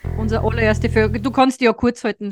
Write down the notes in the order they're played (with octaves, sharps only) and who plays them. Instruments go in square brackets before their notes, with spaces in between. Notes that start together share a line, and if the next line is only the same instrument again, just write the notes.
[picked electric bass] E1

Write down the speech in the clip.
Unsere allererste Folge. Du kannst die ja kurz halten.